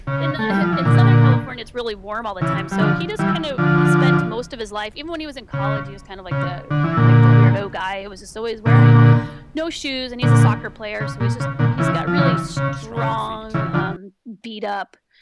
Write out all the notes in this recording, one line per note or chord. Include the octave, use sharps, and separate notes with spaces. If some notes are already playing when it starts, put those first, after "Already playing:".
C#3
A3
G3
F3
E3
A#2 D3
C#3 E3
G3
D3 F3
E3 G3
D3 F3
C#3
C#3
D3
E3
A#2 D3
A#2 D3
A#2 D3
C#3
A#2
C#3
A#2 D3
C#3 E3
F3
C#3 E3
C#3
C#3
C#3 E3
D3 F3